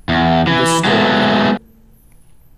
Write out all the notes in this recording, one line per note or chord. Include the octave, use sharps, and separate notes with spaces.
E2
E3
F#3 G#3 A3 B3